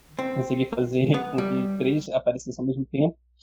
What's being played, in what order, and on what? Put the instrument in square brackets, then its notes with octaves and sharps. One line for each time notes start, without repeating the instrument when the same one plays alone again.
[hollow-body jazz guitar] C4
B3
G3